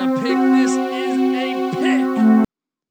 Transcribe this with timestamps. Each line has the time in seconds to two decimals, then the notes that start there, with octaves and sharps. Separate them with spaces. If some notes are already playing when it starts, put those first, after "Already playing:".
Already playing: C4
0.29 F#4
0.67 C4
1.04 C4
1.42 C4
1.79 F#4
2.17 A3